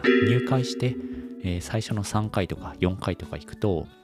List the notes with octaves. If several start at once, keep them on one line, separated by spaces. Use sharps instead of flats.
B3 C4 F#4 G4 A#4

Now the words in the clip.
入会して、えー、最初の3回とか4回とか行くと,、